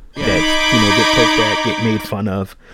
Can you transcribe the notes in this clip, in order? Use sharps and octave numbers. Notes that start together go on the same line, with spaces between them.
D#4 B5 D6 G6 G#6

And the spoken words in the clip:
Yes. that you know get poked at, get made fun of.